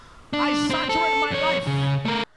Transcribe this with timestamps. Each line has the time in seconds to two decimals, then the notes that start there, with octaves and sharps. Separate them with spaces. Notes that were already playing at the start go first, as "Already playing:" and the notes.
0.33 D4
0.70 C4 C5
0.89 A4
1.31 F2 C#5
1.67 C#3
2.05 A3 A#4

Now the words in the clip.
I saturate my life